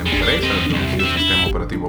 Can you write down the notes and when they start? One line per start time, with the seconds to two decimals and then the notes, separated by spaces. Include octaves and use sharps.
0.06 G3 G#3
0.22 D4
0.43 C4 D#5
0.70 C2 F2
0.99 C4 E5
1.17 E4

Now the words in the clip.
empresa del conocido sistema operativo